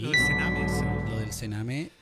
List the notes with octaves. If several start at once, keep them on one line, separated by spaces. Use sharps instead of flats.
B1 G#2 D3 B6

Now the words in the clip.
lo del Sename, sí. lo del Sename.